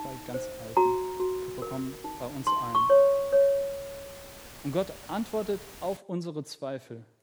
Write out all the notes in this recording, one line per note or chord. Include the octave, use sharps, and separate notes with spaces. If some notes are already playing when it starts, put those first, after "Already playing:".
Already playing: D#4
C5
F#4 A#5
F#4
A#4
D#4
D#4 C6
C#6
C#5
C#5